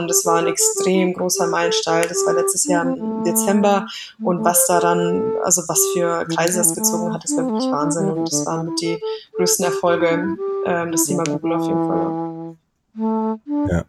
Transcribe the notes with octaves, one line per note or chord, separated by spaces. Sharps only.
G4
A4
G4
A4
G4
E4
G4
A4
A4
G4
D4
C4
A3
A3
A3
C5
A4
G4
E3
E3
A3
E3
A3
D4
C4
A3
C4
D4
G3
E3
D3
E3
E4
A4
A4
A4
G4
G4
E4
D4
E4
G4
E4
D3
D3
E3
A3
D4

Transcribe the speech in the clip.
Und das war ein extrem großer Meilenstein. Das war letztes Jahr im Dezember. Und was daran, also was für Kreise das gezogen hat, das war wirklich Wahnsinn. Und das waren mit die größten Erfolge, ähm, das Thema Google auf jeden Fall. Ja. Ja,